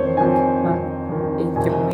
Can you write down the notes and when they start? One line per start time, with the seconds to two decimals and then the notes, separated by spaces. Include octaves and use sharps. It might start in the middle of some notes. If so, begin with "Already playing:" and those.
Already playing: F2 D#3 C5 C#5
0.17 F2 D#3 G#5
0.64 F2 D#3
1.09 F2 D#3
1.56 F2 C3 D#3 G#5